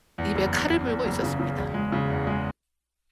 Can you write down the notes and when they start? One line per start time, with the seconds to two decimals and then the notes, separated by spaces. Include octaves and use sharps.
0.18 E2
0.35 F#1
0.53 E2
0.70 E2
0.87 E2
1.05 F#1
1.23 C#3
1.40 C#3
1.58 E1
1.74 G#3
1.92 C#3
2.10 E2
2.27 G#3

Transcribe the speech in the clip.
입에 칼을 물고 있었습니다.